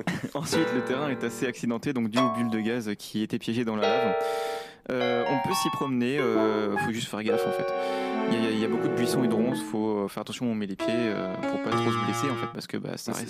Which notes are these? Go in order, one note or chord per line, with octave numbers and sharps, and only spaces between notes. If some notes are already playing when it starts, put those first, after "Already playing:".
A#2 G3 A4 B4
D3 E5 C#6
A4 A#4 D5 E5 G5
C#5 F5 F#5
G5 A#5
A5 C#6
G4
E4 A4
G#5
F#4 A#4 C#5 G5
G3 C4 A4
A3
A#2 E3 F#4
A3
D#4
E4
C#4
A#2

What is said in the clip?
Ensuite, le terrain est assez accidenté, donc dû aux bulles de gaz qui étaient piégées dans la lave. Euh, on peut s'y promener, euh, faut juste faire gaffe en fait. Il y a, y a- il y a beaucoup de buissons et de ronces, faut faire attention où on met les pieds euh, pour pas trop se blesser en fait, parce que bah, ça reste.